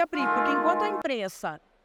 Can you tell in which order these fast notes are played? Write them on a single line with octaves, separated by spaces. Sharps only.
F4 G#3 D#3 A3